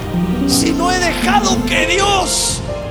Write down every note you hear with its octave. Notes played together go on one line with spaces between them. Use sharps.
F3
F#3
B3
C#4
B3
A#3
G#3
A#3
B3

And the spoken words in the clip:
sino he dejado que Dios